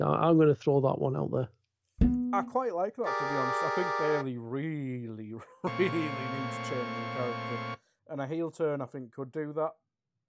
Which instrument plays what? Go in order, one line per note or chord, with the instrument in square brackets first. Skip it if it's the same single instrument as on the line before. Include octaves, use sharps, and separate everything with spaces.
[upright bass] B3
[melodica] G4 G#4 A#4 D5
[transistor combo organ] A#2 A3 C4 C#5 F5 C#6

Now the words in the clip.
I, am going to throw that one out there. I quite like that, to be honest. I think Bayley really, really needs a change in character, and a heel turn, I think, could do that.